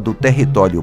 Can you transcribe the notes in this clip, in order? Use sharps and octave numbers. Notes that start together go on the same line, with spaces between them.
C#3